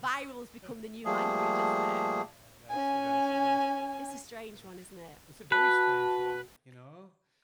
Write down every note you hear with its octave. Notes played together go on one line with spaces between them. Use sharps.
F3 G3 A3 A#3 G#4
C#4 G#5
F#4 B4 A5